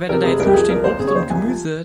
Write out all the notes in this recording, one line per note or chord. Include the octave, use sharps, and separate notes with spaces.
C3 A#4
F1 G#4
C2 A#4
G4
F3 G#4
C2 A#4
D#2 C5
C#3 G#4
C#5
D#2 C5
C2 G#5
F3